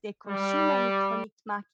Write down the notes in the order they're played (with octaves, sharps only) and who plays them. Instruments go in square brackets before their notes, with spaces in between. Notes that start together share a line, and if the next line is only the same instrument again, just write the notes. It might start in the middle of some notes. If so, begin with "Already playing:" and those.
[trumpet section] G3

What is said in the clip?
der Consumer Elektronikmarkt